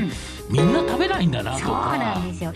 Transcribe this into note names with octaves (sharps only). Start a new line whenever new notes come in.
F4 G#4 B4 C#5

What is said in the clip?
はい。うん、みんな食べないんだなとか。そうなんですよ。